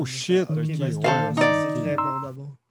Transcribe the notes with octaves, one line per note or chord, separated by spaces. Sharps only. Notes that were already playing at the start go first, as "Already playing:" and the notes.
D#3
A4 C5 F5
D#4 D5
A#5 C6 E6